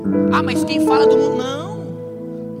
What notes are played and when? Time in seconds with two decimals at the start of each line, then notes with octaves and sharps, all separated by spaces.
0.04 G2
0.55 D#4
0.87 A4